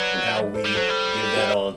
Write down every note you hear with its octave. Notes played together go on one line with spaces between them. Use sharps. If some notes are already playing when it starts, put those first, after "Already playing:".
Already playing: F#3 B4 D5
A4 C5
G3
F#3 A4 C5
G3
G4 B4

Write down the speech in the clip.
and how we give that on